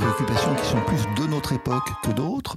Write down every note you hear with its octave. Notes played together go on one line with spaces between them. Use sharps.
G#4 A4 C5 B5 D6 F#6
G#4 A4 C5 D5 F5 F#5
A3 B3 D#4 C#5
G2 A#4
G#5 C6 D#6
D#4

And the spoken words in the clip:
préoccupations qui sont plus de notre époque que d'autres.